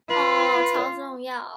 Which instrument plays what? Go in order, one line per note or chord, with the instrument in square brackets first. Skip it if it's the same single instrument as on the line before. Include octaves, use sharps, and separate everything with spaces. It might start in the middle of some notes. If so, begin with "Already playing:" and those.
[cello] F4 [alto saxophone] B4